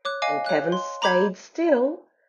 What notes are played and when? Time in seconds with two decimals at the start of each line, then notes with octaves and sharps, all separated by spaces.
0.05 C#5 D6 F#6
0.22 D#5 F5 G#5 D6
0.46 C#5 F#6
0.72 C6
1.02 A#5 B5 D6 G6 G#6